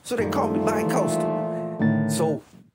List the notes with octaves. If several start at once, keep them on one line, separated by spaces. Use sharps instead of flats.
F#2 A#2 D#3 F3 G3 A3
E3
A2 D3 D#3 A#4 C#5 A6